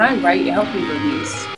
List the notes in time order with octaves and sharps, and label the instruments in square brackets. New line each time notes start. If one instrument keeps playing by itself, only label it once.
[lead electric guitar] C#4 E4
C4 D4
D#4 G#4
A#4 B4
G4 G#5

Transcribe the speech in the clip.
I write, it helps me release.